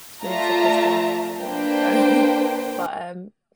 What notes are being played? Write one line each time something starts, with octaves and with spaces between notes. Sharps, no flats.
A3 F4 D5 E5 A5 A#5
A#3 D4 B4 C5 G5